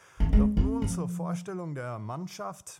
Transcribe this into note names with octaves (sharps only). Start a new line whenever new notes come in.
D#3
G#3
C4
F3